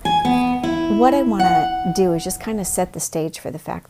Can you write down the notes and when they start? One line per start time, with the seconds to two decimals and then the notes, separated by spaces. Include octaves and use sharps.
0.05 G#5
0.25 B3
0.63 E4
1.39 F#5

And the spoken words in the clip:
what I want to do is just kind of set the stage for the fact